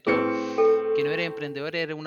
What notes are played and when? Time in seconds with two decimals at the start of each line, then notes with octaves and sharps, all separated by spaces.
0.07 A2 C4 G#4 B4 C#7
0.58 A4 G5